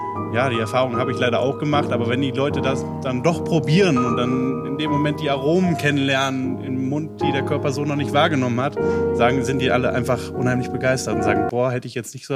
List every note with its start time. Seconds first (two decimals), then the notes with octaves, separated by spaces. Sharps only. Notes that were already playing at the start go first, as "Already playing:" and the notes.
Already playing: G#2 F3 A#3 G#5 B5
0.15 G#2 F3 A#3 D6
0.54 D#6
0.94 G#2 F3 A#3 D#6
1.72 G#2 F3 A#3
2.50 F#2 D#3 A#3
3.29 F#2 D#3 A#3
3.96 D#6
4.06 F#2 D#3 A#3 D6
4.85 F#2 D#3 A#3 B5
5.64 G#2 F3 G#3 F5
6.42 G#2 F3 G#3
7.21 G#2 F3 G#3 G#5
7.98 G#2 F3 G#3
8.77 F2 D#3 F#3 A#3 A#4
9.55 F2 D#3 F#3 A#3
10.34 F2 D#3 F#3 A#3 F#4
11.12 F2 D#3 F#3 A#3 F4
11.19 F#4
11.27 F4